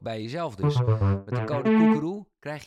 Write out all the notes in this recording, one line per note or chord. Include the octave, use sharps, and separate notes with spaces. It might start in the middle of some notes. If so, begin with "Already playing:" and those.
D3
B2
A2
G2
B2
A2
B2
A3